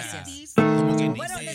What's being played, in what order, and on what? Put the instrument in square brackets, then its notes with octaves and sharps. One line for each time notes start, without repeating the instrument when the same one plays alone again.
[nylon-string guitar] D#3 [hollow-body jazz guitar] A3